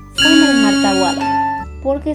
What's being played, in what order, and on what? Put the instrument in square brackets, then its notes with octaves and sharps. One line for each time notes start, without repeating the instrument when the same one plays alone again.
[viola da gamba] C#4 [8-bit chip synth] F6 [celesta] G#6 F7 F#7
[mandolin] A5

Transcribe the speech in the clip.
fue en el Mar Tahuada, porque